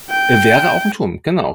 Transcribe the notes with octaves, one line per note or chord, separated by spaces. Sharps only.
G5